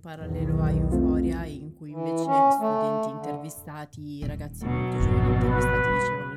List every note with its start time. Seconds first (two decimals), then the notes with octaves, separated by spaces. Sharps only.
0.23 B1 E2 D#3
0.92 A3 C4 F4
1.89 E3
2.26 C#4
2.60 A3
3.18 D3
4.22 D#1
4.63 B2 F#3
5.00 G#1 F2
5.46 B4
5.87 G3